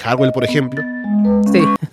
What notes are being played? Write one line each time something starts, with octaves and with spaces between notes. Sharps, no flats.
D#5
B3
A6
G#3
B4
C#4
C#6